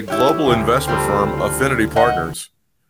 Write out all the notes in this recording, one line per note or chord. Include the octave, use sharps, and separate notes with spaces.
E4 G4 C#5
D2 C#3 G5
F2 G3 A3 C4 F4
F4
D#5 F#5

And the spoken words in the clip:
global investment firm, Affinity Partners,